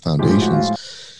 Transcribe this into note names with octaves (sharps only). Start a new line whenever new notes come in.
A2 F3 G#3 G4
G4
F#4
F4